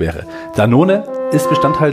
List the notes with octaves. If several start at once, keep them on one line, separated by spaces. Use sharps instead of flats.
E4
C#4
C4
F4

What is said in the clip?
wäre. Danone ist Bestandteil